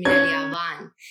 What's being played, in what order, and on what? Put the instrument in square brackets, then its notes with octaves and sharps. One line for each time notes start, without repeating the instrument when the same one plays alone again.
[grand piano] C#4 G#6